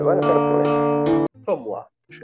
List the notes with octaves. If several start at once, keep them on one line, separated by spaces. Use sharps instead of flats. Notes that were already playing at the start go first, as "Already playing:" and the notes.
Already playing: D3
A#3
A#3
E3